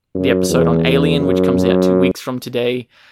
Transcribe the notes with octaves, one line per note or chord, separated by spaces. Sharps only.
F#2
E2
E2
F#2
F#2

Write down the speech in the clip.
the episode on Alien, which comes out two weeks from today.